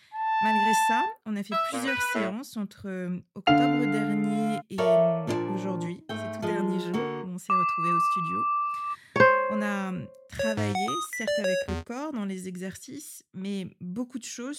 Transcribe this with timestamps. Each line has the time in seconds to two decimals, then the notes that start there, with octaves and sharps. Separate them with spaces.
0.14 A5
1.52 E5
1.73 A#2
1.87 B4
2.15 A2
3.47 D3 F5 C7 F7
4.78 A4 A#4 C#5 D5 E5 F5
5.27 A#2 F3 D4 A#4 D5 A5
6.09 G#2 A3 G5
6.42 F3 G#3
6.94 D3 A#3 F#4
7.50 D6
9.16 C5 C#5
10.39 C#5
10.57 G#2
10.75 F#5
10.88 D#6
11.13 B6
11.28 D5
11.44 C#5
11.68 E2